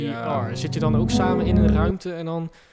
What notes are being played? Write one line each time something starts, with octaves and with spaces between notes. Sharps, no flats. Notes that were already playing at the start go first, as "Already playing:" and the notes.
G#2 C3 F#3
F#1 G2 B2 A3
C#3 G#3 A#3 B3
C#2 G#2 F#3 G#3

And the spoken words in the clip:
Ja. Zit je dan ook samen in een ruimte en dan